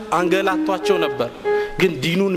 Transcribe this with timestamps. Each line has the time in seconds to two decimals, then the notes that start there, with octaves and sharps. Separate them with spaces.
0.19 E4
0.51 D#4
0.82 G#4
1.45 G#4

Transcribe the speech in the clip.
አንገላቷቸው ነበር ግን ዲኑን